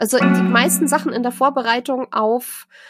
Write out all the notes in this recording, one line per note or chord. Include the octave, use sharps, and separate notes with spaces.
F#3 A3 A#3 C4 C#4 F#4